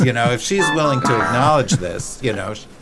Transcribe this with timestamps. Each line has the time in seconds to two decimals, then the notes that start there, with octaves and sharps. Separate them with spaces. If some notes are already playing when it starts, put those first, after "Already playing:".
0.58 D3 C#4 B4 A5
0.84 A3 E6
1.05 C#3 E4
1.20 E2 G3 A#3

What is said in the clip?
You know, if she's willing to acknowledge this, you know,